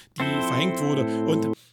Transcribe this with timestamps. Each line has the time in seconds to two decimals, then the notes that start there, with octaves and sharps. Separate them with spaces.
0.19 F2 C4 E4 A4 C5
0.93 A2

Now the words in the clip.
die verhängt wurde und